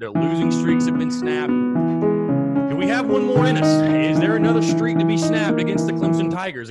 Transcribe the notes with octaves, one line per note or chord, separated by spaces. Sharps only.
E3
B3
B3
B3
F#4
B3
E3
G#3
C#3
C#4
C#4
G#3
D#3
D#4
D#4
E3
E3
E3
E3
D#4
A#3
E3
E3